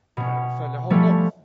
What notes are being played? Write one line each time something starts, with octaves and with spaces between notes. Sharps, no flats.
B2 C#4
F3 G3 A3 C#4